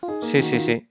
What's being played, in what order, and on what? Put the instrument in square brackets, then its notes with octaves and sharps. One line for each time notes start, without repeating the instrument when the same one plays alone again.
[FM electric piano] F4
[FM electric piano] D#4 [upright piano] G#4
[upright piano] A#3
[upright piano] D#3 [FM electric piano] F#4
[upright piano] D#3 [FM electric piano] F4